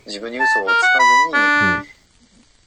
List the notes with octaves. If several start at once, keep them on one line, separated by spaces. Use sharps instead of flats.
A5
A#4
F#5
B5
D4